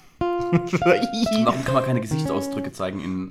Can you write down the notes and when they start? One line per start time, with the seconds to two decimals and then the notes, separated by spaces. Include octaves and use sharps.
0.21 F4
0.82 F5
1.26 E5
1.68 C5
2.11 D#3
2.26 C#4